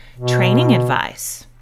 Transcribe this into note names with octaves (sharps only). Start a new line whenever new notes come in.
B2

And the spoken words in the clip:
Training advice,